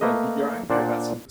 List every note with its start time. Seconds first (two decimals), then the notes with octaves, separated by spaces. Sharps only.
0.01 A3 A#3 B4 D#5
0.70 A#2 D4 C5 D5 F#5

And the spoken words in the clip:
like you're angry about something for